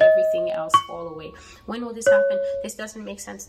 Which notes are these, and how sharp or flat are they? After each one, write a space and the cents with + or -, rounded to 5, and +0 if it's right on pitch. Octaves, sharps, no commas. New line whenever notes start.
D#5 +25
C#6 +10
C#5 -5